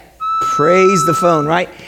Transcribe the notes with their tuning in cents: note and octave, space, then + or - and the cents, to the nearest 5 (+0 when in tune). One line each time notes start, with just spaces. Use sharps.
E6 -5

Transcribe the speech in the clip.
praise the phone, right?